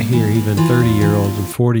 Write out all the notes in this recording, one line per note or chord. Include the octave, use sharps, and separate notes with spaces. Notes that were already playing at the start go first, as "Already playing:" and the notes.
Already playing: G2 A#3
E3
E3
E3 F4
E2
E3
E2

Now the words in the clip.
hear even 30 year olds and 40